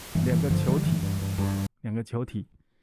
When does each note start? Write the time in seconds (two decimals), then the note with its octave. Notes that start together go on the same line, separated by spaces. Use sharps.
0.15 G2 E3
0.32 G2 E3
0.50 G2 D3 F3
0.68 D3 E3 G3
0.86 G2 E3
1.03 G2
1.22 G2
1.38 G2